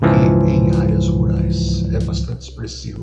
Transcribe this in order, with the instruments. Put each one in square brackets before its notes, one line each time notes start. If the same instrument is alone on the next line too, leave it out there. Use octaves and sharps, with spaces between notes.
[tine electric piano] C#2 G#2 E3 F3